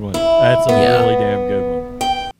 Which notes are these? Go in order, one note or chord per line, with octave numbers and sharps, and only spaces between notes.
E4
B3
G5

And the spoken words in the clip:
one. That's a Yeah. really damn good one.